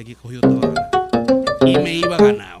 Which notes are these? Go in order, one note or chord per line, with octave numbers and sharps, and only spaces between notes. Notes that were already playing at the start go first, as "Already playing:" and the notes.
C2
D#2
F5
F#4
A#2
C4
D5
C3
D3
D5
G#3